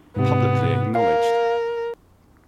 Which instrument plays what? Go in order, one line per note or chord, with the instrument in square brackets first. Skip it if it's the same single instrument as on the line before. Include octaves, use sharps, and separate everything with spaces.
[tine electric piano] G#2 C3 [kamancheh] B3
[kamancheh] A#4 [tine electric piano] F5